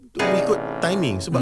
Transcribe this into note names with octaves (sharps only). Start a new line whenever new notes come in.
A1 C3 B3 D#4 G#4 A#4 D5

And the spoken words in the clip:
mengikut timing Sebab